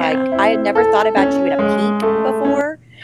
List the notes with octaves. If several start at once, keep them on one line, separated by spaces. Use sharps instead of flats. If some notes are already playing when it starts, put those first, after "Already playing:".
Already playing: C4
E4
A4
C#4
G#3
A3
C#4